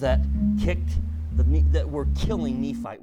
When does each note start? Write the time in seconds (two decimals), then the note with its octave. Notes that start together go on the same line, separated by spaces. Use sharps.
0.05 C#2
0.35 G#3
0.60 D#2
1.32 D2
1.99 C#2
2.31 A#3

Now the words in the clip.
that kicked, the, that were killing Nephite